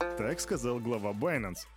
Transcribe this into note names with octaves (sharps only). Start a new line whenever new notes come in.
F3